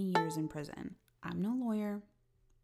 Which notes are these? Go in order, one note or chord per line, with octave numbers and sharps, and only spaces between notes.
A4